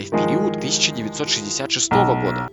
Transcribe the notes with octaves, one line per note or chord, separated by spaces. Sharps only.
D#3 F3 G#3
B1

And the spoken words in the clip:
в период 1966 года.